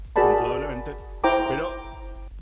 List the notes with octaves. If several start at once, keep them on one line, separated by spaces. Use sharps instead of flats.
F#4 G#4 A#4 D5 A5 B5
E4 C5 G5 A#5 D6